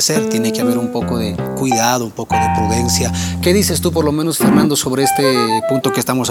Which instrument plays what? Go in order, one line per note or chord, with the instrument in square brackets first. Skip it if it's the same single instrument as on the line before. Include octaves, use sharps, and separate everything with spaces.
[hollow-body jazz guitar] A3
B3
F2
C2
G5
[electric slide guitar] F2 G5 A#5
G3 G#3 A#3 D4 F4 G4
[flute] G5
C5
G#4
A5
E5
G4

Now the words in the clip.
ser, tiene que haber un poco de cuidado, un poco de prudencia. ¿Qué dices tú por lo menos, Fernando, sobre este punto que estamos